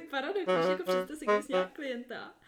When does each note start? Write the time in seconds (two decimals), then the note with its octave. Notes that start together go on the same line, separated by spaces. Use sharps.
0.48 F#3
0.56 E3
0.65 F#3
0.88 F#3
1.28 G#3
1.53 F#3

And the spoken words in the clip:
paradox, víš, jako představ si, kdybys měla klienta,